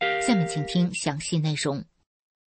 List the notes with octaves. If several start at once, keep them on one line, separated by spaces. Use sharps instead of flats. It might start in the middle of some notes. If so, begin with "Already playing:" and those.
G4 A#4 F5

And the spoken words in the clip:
下面请听详细内容。